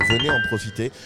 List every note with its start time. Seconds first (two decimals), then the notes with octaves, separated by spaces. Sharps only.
0.01 B6
0.10 F7
0.20 G7
0.29 G6